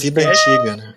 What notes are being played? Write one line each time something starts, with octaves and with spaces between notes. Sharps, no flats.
D#5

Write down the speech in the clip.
vida antiga, né?